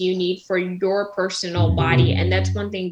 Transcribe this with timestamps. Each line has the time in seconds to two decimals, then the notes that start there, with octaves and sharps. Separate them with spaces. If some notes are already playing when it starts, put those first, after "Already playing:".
1.56 G#2
1.68 F2
1.79 C3
1.90 B2
2.01 F#2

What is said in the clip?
you need for your personal body. And that's one thing